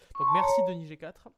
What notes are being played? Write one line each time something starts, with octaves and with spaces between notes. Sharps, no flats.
C#6
C6
A5
A#5
C#5